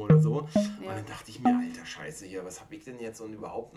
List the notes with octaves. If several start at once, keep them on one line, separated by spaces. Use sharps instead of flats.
D#3
G#3
B3